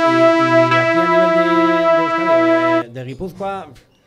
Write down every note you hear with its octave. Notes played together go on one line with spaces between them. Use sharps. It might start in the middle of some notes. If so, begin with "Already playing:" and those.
Already playing: E4
E4